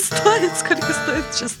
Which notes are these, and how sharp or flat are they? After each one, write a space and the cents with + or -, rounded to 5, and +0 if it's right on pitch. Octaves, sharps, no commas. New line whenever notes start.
D#3 +35 A3 +15
A3 +10 D4 +0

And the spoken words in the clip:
стоит, сколько стоит сейчас